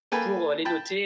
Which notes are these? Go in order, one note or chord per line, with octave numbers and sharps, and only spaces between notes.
A#3 A4 B4 G5 G#5
G5 A5 B5